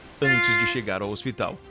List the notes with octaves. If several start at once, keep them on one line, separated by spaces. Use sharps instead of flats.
F4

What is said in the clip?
antes de chegar ao hospital.